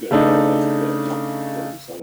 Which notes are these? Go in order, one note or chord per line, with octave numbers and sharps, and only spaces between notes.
C#3 A3 D4 D#4